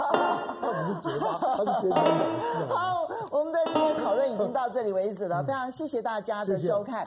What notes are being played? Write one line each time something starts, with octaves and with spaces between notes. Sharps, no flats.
F4
D#4
E4
E4
D#4